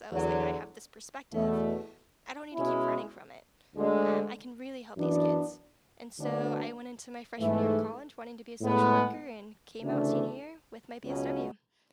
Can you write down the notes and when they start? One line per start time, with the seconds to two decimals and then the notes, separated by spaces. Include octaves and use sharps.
0.12 E2 D3 F#3
1.33 E2 B2 A3
2.54 B2 G#3 C#4 E4
3.75 D2 D3 G#3
4.97 F#2 E3 B3 D4
6.18 D2 D3 F#3 B3 D4
7.39 G#2 E3 A3
8.60 A2 G#3 B3
9.82 D2 C#3 E3 A3 D4
11.03 C#2 B2 F#3 C#4